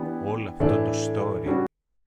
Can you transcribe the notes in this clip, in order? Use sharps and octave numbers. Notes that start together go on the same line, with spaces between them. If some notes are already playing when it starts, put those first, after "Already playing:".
Already playing: E3 B3 D4 G4
A2 E3 A3 D4
C#3 G3 D4 F#4